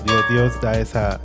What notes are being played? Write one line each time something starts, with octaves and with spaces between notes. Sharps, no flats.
C#5 A#5 D6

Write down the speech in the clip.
Dios, Dios da esa,